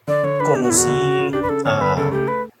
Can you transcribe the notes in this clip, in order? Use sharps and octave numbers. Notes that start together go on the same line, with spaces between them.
D3 D5
D3 C#5
D4 B4
B2 G4
F#4
E1 E4
F#4
D2
C#3
C#3
D4 G4
B4
C#3 A4
G1 C#5
G1 B4
C#2 A4
A3 G4
B4